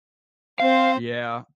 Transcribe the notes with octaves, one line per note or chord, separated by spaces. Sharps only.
C4 C5 F5